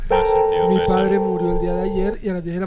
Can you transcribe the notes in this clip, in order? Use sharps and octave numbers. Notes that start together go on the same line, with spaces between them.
A4 A#4 C5 G5 A5 A#5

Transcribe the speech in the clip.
Más sentido Mi padre murió el día de ayer y a las 10 de la